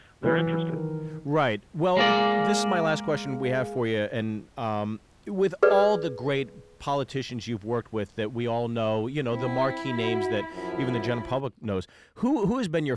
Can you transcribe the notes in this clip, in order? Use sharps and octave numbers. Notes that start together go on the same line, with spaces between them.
E3 F#3
D#3
G#3 A#3 D5
G#4 B4 D5
C4 E4
F#4
F#2 F3 E4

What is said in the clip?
they're interested. Right. Well, this is my last question we have for you. And um, with all the great politicians you've worked with that we all know, you know, the marquee names that even the general public knows, who, who has been your